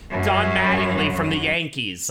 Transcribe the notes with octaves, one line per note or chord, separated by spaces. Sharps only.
F#2